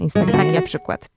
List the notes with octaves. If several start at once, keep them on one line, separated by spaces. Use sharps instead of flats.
G#3
F#3
A#3
F#4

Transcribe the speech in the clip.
Instagramie Tak na przykład.